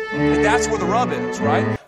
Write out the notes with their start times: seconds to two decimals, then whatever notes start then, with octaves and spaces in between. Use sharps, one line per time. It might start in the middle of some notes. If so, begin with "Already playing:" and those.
Already playing: A4
0.12 D2 D3 A3
0.74 B2 F#3 B3 G#4
1.06 A4
1.37 A2 G#3 B3